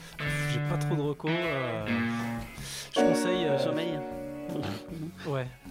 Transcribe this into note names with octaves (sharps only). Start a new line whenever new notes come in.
D3
E3
A#2
A#3 D4 F#4 A#4 C#5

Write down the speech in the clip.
J'ai pas trop de recos. euh, Je conseille. le sommeil. Ouais.